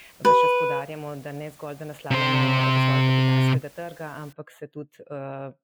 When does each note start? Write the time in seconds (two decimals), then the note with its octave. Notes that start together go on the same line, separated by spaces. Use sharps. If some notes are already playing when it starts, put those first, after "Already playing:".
0.25 B4
2.11 C3 C5